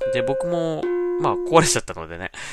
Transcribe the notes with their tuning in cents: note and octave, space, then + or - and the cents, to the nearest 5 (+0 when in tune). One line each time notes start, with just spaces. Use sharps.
C5 +15
F4 +20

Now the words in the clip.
で、僕も、まあ壊れちゃったのでね、